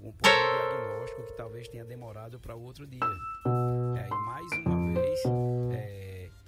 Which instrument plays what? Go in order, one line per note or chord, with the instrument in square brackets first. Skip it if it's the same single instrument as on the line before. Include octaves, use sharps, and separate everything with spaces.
[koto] A4 A#4 C5 C#5 E5
[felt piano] E6
B2
C6
D7
F2
C5
B2